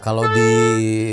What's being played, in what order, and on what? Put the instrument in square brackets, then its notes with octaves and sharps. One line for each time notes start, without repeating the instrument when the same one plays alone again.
[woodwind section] A4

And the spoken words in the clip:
kalau di